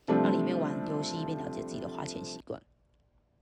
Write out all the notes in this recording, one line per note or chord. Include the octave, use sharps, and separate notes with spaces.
C3 F3 G3 A3 C4 D4